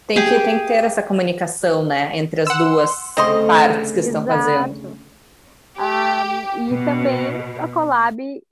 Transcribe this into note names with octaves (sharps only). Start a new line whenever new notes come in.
G4 G#4 G5
F#5 C6 E6
D2 C#3 A3 C4 D#5 C6
G4
B2